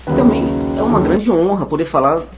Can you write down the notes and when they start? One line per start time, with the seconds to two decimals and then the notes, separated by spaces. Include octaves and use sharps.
0.07 D#2 C#3 F#3 B4
0.90 D#2 C#3 F#3 A4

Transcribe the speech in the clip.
E também é uma grande honra poder falar,